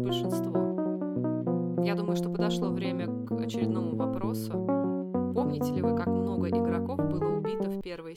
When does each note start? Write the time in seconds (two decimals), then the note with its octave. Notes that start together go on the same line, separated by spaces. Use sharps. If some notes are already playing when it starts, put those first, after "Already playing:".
Already playing: B2
0.09 F4
0.25 F#3
0.32 E4
0.55 F#3 E4
0.78 D#4
0.86 F#3
1.01 D4
1.16 B2
1.24 D#4
1.47 F3 B3
1.78 F3
2.08 F3
2.39 F3 A#3
2.62 B3
2.70 A2
2.85 C4
3.01 A2
3.08 B3
3.31 A2 A#3
3.54 A#3
3.62 A2
3.77 B3
3.92 A2
4.00 C4
4.23 A2
4.54 F#3
4.69 C#4
4.84 F#3
5.14 F#2 B3
5.38 B3
5.46 D3
5.61 B3
5.76 F#2
5.84 A#3
6.07 F#2 A#3
6.38 F#2
6.53 A#3
6.68 F#2
6.99 D#3 D4
7.22 G#4
7.29 G3
7.45 A4
7.60 G3